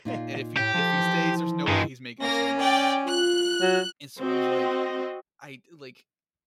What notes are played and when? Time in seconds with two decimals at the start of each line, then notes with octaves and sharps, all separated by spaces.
0.05 A#2 D#4 F4
0.57 A2 G4
0.74 F3 F4 A4
0.94 E3 D#4
1.67 G2 D#3 G#3
2.20 A#3 C#4 A#6
2.59 D5 G5
3.07 F4 F#6
3.61 F#3
4.20 C4 F#4 D#5